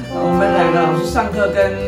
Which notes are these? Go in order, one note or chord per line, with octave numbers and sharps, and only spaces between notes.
F3 C4